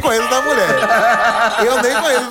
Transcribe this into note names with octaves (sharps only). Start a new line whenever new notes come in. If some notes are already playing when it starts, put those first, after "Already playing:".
D5 D#5 A5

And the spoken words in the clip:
conheço da mulher. Eu nem conheço